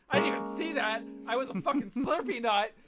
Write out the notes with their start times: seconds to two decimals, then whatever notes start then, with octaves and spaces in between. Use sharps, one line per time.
0.13 G#3 A#3 C#4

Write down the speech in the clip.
I didn't even see that. I was a fucking Slurpee nut.